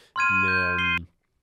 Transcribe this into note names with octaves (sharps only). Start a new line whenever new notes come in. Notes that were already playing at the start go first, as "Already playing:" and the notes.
C6 F6 G#6 D#7
G6
C7 D#7 G7